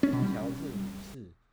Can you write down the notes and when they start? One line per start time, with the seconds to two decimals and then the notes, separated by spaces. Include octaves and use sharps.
0.03 C#4
0.13 B2
0.22 G3